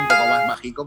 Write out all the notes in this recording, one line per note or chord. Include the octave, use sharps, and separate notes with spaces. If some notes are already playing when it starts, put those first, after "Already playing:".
Already playing: G#4
F5